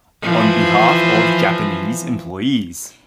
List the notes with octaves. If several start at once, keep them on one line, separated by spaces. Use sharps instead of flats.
E3 F3